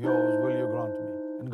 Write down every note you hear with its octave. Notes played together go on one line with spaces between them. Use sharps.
D#4 E4 C5 G6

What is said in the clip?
yours will you grant me and